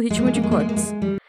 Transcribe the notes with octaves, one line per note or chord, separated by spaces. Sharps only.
G#3
A#3
G#3
A#3
G#3
A#3
G#3
A#3
G#3
G3